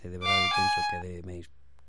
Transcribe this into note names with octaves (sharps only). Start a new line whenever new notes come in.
F5 D6
G#5